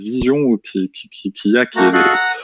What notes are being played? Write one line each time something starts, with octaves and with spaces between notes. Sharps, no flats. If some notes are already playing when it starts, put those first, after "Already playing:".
A3 A#3 F#4 A#5
F#4 A4 D#5 F5 F#6
F#5 A#5